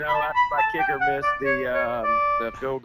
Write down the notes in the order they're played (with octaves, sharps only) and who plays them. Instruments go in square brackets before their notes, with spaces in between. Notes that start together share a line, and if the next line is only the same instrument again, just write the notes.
[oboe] B5
A5
B5
A5
G5
F#5
D5
C#5
C#5
D5